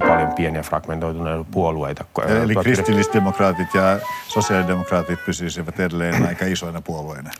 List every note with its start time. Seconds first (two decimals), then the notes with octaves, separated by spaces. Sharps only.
0.01 B3 D4 A#4 C5 F5
2.79 A4
3.08 G4
3.52 A5
3.70 C#6
3.83 D#5
4.03 B5
4.31 A4 A#4
4.43 F#4 G#5 E6
4.59 C#5
5.12 B4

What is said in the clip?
paljon pieniä fragmentoituneita puolueita. Eli kristillisdemokraatit ja sosiaalidemokraatit pysyisivät edelleen aika isoina puolueina.